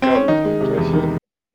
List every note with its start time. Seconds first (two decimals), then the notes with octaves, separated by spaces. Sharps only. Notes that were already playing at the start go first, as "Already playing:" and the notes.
0.02 C4
0.15 C#4
0.28 D#3 D#4
0.44 G#3
0.60 C3
0.77 E2
0.93 D#3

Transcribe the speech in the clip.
kawy w tym czasie.